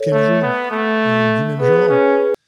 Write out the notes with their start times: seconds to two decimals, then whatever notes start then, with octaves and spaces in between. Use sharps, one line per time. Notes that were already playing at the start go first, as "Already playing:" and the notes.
Already playing: A4 C#5
0.12 A3
0.42 B3
0.71 A3
1.59 B3 G#4 B4
1.89 C#4